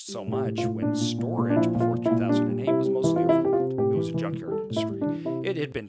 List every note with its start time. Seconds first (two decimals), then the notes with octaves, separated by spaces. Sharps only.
0.08 G3
0.27 A2
0.32 G4
0.44 A2
0.58 F4
0.63 A2
0.82 A#2 D4
1.00 A#2
1.19 A#2
1.38 A#2
1.50 D4
1.56 F3 E4
1.75 A#2
1.80 F4
1.93 A#2
2.06 E4
2.11 A#2
2.29 G3 D4
2.49 G3
2.67 C3 E4
2.85 G3
3.04 E3 E4
3.16 F4
3.23 C3
3.29 E4
3.41 C3 G4
3.53 F4
3.59 C3
3.78 A2 G4
3.96 E3
4.14 E3
4.33 E3
4.48 G4
4.51 G3 A4
4.70 A2
4.76 E4
4.89 G3
5.01 D4
5.06 E3
5.25 C3 E4
5.44 C3